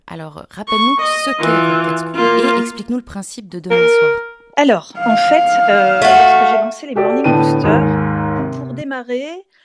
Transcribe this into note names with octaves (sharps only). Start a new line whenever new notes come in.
C#6
D#5
E3 F4
A#3 F4
A#4
F5
A3 F#4
F#4 G4 A4 D5
A2 D3 B3 G5 A5 D#7
D#2 G#2
C3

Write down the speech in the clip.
Alors, rappelle-nous ce qu'est Rocket School et explique-nous le principe de demain soir. Alors, en fait, euh, lorsque j'ai lancé les Morning Boosters, pour démarrer,